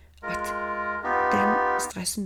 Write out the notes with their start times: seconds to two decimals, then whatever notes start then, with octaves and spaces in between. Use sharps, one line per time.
0.23 G#3 F4 A#4
1.04 B3 D#4 F4 G4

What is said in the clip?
at den stressen